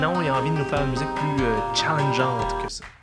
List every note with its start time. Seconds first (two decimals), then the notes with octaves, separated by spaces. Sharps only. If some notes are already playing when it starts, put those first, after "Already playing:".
Already playing: C4
0.15 D#4
0.35 G#3
0.56 G4
0.77 C4
0.96 D#4
1.16 G3
1.38 A#3
1.57 A#2
1.78 D#4
1.99 G3
2.19 A#3
2.39 G3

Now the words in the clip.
non, il a envie de nous faire une musique plus euh, challengeante que ça.